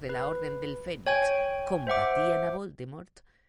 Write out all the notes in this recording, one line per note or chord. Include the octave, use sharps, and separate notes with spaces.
B4
C#5 G5 G#5 G#6
C5 E5 F#5 D6